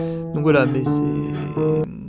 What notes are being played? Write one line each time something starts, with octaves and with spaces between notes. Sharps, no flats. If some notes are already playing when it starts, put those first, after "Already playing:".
Already playing: E3
D3
D3
D#3